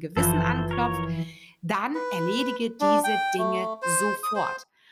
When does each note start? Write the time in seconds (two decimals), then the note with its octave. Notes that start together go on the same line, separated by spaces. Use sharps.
0.17 F#1 E3 F3 F4 A4 C5
0.71 A#4 C#5
1.95 B4
2.80 D4
3.04 G5
3.38 A3
3.82 C5
4.23 D#6
4.35 C5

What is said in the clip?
Gewissen anklopft, dann erledige diese Dinge sofort.